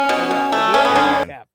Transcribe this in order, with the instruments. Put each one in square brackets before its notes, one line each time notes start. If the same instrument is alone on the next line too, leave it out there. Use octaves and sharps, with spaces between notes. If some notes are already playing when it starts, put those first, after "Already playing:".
Already playing: [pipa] C#4
B2
B2
A3
A3 C#4
B3
D3 C#4